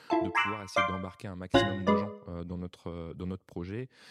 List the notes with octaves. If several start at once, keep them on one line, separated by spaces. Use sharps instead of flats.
E4 F4 A4
G#5 A#5 C6 D6 E6 F#6
D5 F5 C6 D6 G6
A1 C#4 F4 F#6 A#6
G#3 B4 D5